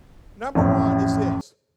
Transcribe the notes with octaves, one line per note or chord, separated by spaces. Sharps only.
A1 F2 A2